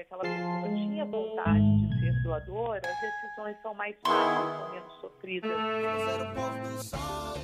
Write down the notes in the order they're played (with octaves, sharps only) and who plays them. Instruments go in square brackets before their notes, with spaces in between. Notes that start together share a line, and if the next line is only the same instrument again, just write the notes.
[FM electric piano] F3 G#4 F5 A5 C6 C7
G#3
A3
G#1 G#2 A3
B1 G#6
[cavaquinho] G#5
[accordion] D#3 B3 E4 [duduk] G#4 [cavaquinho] C6 C#6
[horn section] A3
C4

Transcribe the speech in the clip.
aquela pessoa tinha vontade de ser doadora, as decisões são mais fáceis, são menos sofridas. Vamos ver o pôr do sol